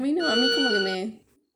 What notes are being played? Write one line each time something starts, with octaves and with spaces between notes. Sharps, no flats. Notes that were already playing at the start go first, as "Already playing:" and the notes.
A#4 F#6